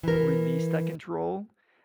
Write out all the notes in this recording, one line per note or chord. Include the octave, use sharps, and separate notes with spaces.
E3 A#4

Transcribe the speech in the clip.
release that control,